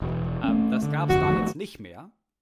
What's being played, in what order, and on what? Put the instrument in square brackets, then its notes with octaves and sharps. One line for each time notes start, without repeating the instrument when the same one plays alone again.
[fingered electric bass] E1
A3 C#4
D3
[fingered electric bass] G1 F2 [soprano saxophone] F#4
[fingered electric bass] D#3 F3 A3